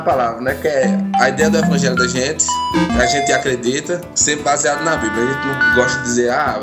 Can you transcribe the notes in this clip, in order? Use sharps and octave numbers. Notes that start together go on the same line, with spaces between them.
G3
G5
G#3
F3
F6
B5
F3 D#4 E4
B1 A#3
F5
D4
F#6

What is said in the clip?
palavra, né? Que é a ideia do evangelho da gente, que a gente acredita, sempre baseado na Bíblia. A gente não gosta de dizer, ah,